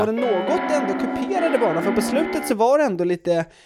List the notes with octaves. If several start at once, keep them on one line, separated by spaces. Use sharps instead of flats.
G#3 C#5
F#3 C4 C#4 E4 F#4
C#4 D#4 F4 A4 A#4 D#5
E3 G3 A#3 D4
D3 F#4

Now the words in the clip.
på den något ändå kuperade banan, för på slutet så var det ändå lite,